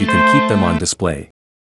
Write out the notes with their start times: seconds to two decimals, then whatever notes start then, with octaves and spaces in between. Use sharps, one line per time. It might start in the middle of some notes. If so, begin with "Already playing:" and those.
Already playing: A3
0.09 C5